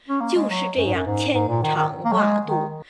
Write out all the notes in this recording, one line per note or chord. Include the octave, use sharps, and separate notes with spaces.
C#4
A#3
G#3
F#3
F#2
G#2
F#2
G#2
G#2
A#2
D#3
D#3
A#3
F#3
G#3
D#3